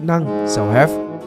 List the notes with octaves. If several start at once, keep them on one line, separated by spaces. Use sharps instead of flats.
F3
G#2 G#3
E3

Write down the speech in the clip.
năng, self-help,